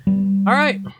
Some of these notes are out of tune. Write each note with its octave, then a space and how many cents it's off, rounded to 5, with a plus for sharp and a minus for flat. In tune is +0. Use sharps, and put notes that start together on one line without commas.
G3 +0 B3 +0